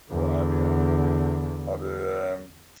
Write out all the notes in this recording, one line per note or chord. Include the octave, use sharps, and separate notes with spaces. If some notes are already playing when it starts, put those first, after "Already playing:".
E2 D3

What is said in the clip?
på Evje. Har du eh,